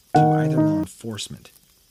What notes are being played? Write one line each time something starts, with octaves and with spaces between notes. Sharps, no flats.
D#3 F#5
D#4